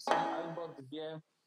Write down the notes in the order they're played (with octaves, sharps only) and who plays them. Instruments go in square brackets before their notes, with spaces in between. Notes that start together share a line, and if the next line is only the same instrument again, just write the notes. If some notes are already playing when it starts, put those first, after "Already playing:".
[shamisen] E3 C#4